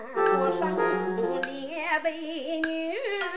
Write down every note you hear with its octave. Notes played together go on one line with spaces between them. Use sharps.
F3 G4 A4
F#3
F3
F#3
F3 G#4 A#4
F#3
F#3
F3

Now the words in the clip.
脱生两美女，